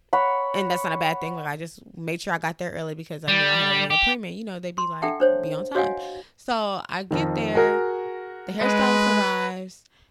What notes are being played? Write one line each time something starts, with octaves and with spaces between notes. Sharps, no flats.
C#5 F#5 B5
G3
G4
C6
D4 A4 E5 F#5 G5 A5
D4 C5 C#5
F#4 C#5 D#5 F5 F#5 G#5
F2 D#3
F#4 G#4 A#4
G#3 B4